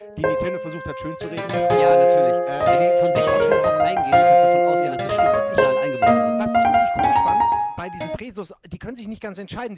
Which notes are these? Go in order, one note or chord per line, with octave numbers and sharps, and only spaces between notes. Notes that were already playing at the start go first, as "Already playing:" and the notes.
Already playing: G#3
C5
G#3
G3
G3
F3
F3 G#4
D#5
F3 F5
D#3 D#5
C#5
A#4
C5
D#5
F5
G5
F3 F5
G3
G#3 D#5
F5
D#5
C#5
C5
F5
A#3 D#5
F5
G5
F5
G5
C#4 G#5
A#5
G#5
A#5
G#5
D#4